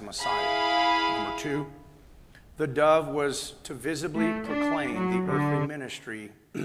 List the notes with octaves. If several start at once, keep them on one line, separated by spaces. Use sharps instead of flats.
E4 G#4 F5 B5
A3
D4
F#3
D3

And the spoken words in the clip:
Messiah. Number two, the dove was to visibly proclaim the earthly ministry